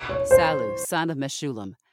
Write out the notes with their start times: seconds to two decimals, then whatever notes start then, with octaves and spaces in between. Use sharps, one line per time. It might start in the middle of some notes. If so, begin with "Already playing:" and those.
0.09 C#5
0.31 C5